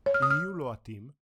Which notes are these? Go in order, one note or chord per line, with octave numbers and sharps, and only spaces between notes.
C#5
F6
D#6
F6